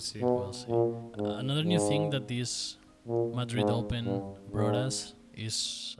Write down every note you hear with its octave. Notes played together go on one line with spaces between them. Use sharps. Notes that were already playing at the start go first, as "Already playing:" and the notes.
B2
A#2
G#2
G#2
A#2
G#2
G2
G#2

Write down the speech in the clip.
see. We'll see. Another new thing that this Madrid Open brought us is